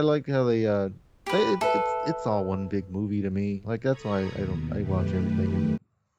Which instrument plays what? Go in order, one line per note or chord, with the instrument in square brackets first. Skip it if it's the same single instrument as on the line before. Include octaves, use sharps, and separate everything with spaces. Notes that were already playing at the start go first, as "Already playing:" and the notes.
[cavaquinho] G4 B4
[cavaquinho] A4 [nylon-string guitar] B4 E5
[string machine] A4 A#5 B5 C#6 D#6 G#6
D#2 B2
F#2 D#3 A3 G4 B4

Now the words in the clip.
like how they uh, it's it's it's all one big movie to me. Like that's why I don't I watch everything and